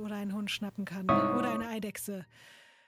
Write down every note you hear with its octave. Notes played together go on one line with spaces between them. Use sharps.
C2 G#2 C#5 E5 C#6 D#6